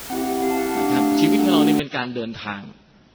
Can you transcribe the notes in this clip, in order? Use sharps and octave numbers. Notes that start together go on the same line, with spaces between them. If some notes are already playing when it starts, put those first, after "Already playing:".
C4 E4 G4 F#5
C4 E4 G4 F5
A5
F#5
F5
A3 D4 G4
A3 D4 G4
A3 D4 F#4 A4 F#5